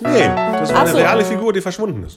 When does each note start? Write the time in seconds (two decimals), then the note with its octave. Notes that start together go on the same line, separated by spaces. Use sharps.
0.05 B2 B4 E5
0.21 C#5 F#5
0.26 F#3
0.37 E5 A5
0.47 A3
0.53 C#5 F#5
0.69 B2 B4 E5
0.90 B2
1.01 C#5 F#5
1.12 F#3